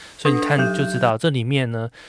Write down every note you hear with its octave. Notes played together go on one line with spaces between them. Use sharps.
D4 A4 D#6
F#3 G4 G6